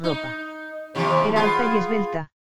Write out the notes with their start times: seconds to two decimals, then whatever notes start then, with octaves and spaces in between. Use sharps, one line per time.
0.04 D#4
0.95 D#2 C3 F3
1.36 B3 F4 G#4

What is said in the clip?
ropa. Era alta y esbelta,